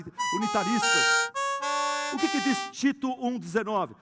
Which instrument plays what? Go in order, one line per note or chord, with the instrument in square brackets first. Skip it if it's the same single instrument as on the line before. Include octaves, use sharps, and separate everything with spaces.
[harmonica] B5
G#4
A#4 G5 F6
C#5
D4 C#5
G4